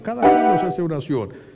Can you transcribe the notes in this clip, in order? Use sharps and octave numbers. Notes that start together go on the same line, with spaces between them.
D#4 G4 B4 E5 F#5